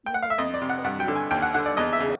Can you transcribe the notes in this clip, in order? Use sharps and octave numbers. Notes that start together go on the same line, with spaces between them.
G5
F#5
F5
E5
F2 D#5
D5
C3
F#5
G2 F#5
G5
D3
G#5
D#2 G5
F#5
D3 F#5
D5
E2 D#5
E5
C#3